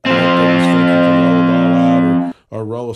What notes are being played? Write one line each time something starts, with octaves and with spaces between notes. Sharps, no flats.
F3 C4